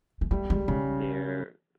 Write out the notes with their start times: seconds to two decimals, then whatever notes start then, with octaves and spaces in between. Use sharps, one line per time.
0.21 G#3
0.31 G3 A3
0.50 G3 G#3
0.68 C#3 G#3